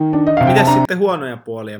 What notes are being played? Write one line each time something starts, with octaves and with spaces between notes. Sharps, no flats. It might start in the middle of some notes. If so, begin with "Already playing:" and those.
Already playing: D#3
D4
D#5
C3 F5
G5
A5
D4 A#5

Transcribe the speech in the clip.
No, Miten sitten huonoja puolia?